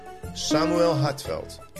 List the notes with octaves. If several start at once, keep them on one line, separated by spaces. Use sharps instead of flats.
D#4